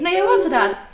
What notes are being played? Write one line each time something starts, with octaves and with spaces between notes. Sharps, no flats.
C#5
G4
F4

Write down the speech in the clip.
Nej, jag var sådär att